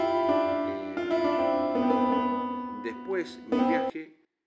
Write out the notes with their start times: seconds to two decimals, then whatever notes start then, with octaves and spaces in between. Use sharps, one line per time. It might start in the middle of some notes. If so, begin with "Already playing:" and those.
Already playing: E4 F4 G4
0.29 D4
0.97 F4
1.10 E4
1.24 D4
1.38 C4
1.75 B3
1.82 C4
1.90 B3
2.12 B3
3.52 B3
3.59 C4